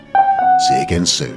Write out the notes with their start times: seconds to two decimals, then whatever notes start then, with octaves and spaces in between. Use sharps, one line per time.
0.15 G5
0.39 F#5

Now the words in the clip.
See you again soon.